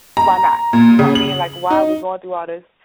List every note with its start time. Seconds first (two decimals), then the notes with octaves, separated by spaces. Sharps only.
0.17 A#5
0.73 A#2
0.99 C#3
1.15 F#7
1.70 D#4